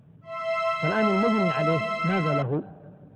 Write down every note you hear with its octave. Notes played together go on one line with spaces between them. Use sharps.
E5 C6 E6